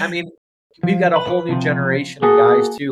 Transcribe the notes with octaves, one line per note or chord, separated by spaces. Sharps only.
F3
B4 B5
C3 F3 C4
A#3 F#4 G#4 A4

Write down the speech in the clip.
I mean, we've got a whole new generation of guys too.